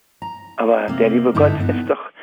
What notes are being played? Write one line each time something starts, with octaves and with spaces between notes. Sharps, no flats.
A#5
C3 A#3
G2 D3 D#4 E4
B3